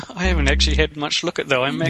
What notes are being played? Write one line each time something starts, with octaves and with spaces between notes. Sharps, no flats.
C2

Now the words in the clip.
I haven't actually had much look at the iMac.